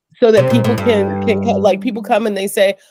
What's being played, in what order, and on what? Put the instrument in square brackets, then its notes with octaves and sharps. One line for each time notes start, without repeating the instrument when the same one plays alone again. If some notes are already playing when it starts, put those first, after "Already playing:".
[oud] C3
A#2
A2
G2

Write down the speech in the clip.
So that people can can like people come and they say,